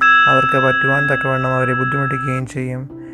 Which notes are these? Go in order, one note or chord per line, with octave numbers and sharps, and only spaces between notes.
E6 G#6 E7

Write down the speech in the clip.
അവർക്ക് പറ്റുവാൻ തക്കവണ്ണം അവരെ ബുദ്ധിമുട്ടിക്കുകയും ചെയ്യും.